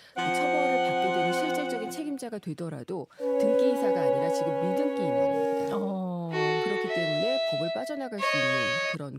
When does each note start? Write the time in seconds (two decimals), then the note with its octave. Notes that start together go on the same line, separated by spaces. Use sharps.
0.17 F3 C4 F#5
3.20 C#4 B4 C#5
5.33 A#4
6.30 F#4 A4
6.87 E5
8.19 C#5 D#5